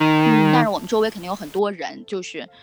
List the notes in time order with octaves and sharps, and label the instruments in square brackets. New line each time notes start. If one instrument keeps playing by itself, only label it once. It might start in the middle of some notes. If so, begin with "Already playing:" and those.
Already playing: [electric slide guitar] D#3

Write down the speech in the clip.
嗯，但是我们周围肯定有很多人就是